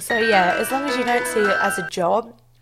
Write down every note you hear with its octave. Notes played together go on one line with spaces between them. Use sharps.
A#6
G6
E4 F#6
D5
E4
B3
B3
E4
F#6
G4 E6
G4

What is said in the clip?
So yeah, as long as you don't see it as a job,